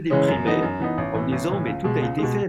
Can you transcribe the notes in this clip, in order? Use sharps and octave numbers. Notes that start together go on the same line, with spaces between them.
C#3 E3 G#3 C#4
F#2
E3 B3 D#4
F#2
E3 B3 D#4
A1
A2 E3
A1
A2 E3
C#2
B2 G#3
C#2
B2 G#3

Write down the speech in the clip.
déprimé, en me disant mais tout a été fait,